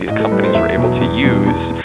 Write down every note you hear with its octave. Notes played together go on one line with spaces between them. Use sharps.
A2 D#5
A4
G3 B4
C5
E2 E5
B2 F#3
E2
B2 G3
E2 A5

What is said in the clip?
these companies were able to use